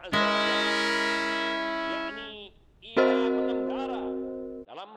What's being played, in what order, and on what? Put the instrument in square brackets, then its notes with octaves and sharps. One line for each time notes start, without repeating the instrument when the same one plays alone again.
[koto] G#3 [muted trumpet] C#4 [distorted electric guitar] E4 [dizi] A#4
[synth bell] C4 F#4 A#4 C5 D#5